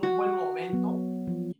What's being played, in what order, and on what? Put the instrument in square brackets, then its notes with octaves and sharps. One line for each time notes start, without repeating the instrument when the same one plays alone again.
[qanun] F#4
[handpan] F#3 B3
F3